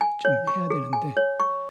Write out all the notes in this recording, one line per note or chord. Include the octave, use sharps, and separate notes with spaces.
G#5
C#5
C#6
G#4
G#5
C#5
C#6